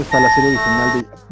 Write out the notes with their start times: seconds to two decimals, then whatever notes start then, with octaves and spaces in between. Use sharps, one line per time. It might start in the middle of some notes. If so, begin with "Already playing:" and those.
0.12 A5 A#6
0.55 A3